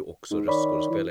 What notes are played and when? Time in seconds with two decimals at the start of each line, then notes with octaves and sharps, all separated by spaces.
0.31 G#2 D#4
0.48 D#3 C#5 D5 B5
0.90 E3